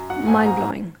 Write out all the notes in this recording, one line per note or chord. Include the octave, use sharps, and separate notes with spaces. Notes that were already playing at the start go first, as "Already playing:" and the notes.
Already playing: F#2
F#3 F#5
G#2 G#5
A#3 A#5